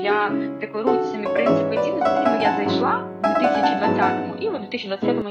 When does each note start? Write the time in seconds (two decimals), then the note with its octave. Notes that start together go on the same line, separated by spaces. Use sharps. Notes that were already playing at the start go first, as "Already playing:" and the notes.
Already playing: F#4
0.08 G#4
0.29 C#3 G#3 C#4 E4
0.87 F#4 A4
1.25 C#5
1.36 D5
1.46 G#2 E3 G#3 C#4 C#5 E5
1.76 B4 D5
2.01 F#5
2.05 C#5 E5
2.16 F#5
2.25 E5 G#5
2.40 G#5
2.45 F#5 A5
2.65 G#2 F#3 C#4 E4
3.24 E5 G#5
3.35 E5
3.43 D5 F#5
3.55 G#5
3.63 F#5 A5
3.83 G#2 F#3 B3 E4 A5
4.02 F#5 A5
5.02 B2 G#3 B3 E4